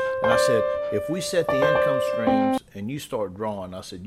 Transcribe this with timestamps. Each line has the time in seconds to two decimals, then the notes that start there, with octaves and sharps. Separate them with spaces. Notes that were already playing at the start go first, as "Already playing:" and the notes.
Already playing: C5
0.24 C5
0.31 D5
1.49 D5
1.62 C5
1.75 D5
2.27 C4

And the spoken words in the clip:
And I said, if we set the income streams and you start drawing, I said